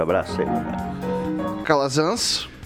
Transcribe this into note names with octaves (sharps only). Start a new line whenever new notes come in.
F2
F#3 G#4
D#2
F#3
C#3
F#3 B4
D#3
G#2 C#5